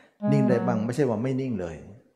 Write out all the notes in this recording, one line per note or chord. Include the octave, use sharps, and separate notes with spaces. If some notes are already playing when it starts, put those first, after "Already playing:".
G#3
F#3